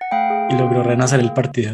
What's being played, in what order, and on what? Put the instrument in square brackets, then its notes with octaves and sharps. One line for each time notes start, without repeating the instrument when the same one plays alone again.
[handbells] F#5
A3 F5 G5
G#4
F4
C4
A3
G#4
A#3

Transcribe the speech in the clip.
y logró renacer el partido.